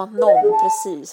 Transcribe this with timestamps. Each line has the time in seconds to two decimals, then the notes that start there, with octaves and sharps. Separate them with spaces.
0.18 B4
0.26 D#5
0.34 F#5
0.43 G#4
0.51 A5